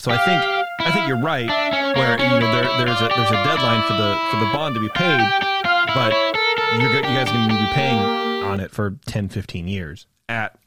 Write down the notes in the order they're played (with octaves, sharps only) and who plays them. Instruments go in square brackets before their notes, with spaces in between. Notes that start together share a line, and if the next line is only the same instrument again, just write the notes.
[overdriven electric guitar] G4 [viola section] F5
[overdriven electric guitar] E4 [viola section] F5
[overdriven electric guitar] D4 [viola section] E5
[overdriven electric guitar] C#4
[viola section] C#5
[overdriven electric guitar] A#3
[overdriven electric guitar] C#4 [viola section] C#5
[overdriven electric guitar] E4
E4
[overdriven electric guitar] F4 [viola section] D5
[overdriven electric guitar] G4
F4
E4
[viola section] C#5
D5
[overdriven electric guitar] F4 [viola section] G5
[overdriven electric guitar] G4
G4
[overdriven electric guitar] F4 [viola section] F5
[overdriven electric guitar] E4
[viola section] C#5
[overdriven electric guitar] E4
[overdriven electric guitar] A4 [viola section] A#4
[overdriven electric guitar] A4
A4
[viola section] D4 [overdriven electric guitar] G4
[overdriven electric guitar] G4
[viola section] A3
[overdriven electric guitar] G4
[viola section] A#3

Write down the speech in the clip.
So I think I think you're right. Where you know there there is a there's a deadline for the for the bond to be paid, but you're you guys are going to be paying on it for 10 15 years at